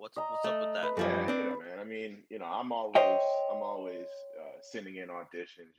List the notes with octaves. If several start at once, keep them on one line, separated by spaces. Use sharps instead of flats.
D#5 A#5
A3
B4
F#2 F3 G3
C4 D4
C5 C#5 D#5 E5 G5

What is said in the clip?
What's what's up with that? Yeah, you know, man. I mean, you know, I'm always I'm always uh, sending in auditions.